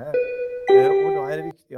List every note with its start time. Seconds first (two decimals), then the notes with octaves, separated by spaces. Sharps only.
0.14 B4
0.67 G4 G5 B6